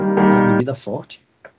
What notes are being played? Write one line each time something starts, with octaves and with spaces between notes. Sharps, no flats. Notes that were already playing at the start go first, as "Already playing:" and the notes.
Already playing: D#3 G3 A#3
D#3 G3 A#3